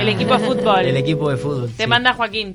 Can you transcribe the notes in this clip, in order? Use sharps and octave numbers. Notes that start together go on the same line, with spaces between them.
C#3 E3 G#3 B3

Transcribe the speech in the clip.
El equipo de fútbol. El equipo de fútbol. Te sí. manda Joaquín.